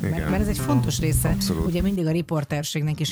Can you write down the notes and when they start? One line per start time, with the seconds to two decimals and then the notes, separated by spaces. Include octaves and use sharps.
0.18 E3
0.28 D3
0.39 D3
0.49 D3
0.59 C3
0.68 B2
0.84 A2
0.99 C3
1.14 C3
1.29 G3
1.60 E3
1.79 G3